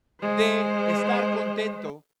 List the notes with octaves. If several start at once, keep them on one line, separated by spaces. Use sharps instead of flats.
G#3 C5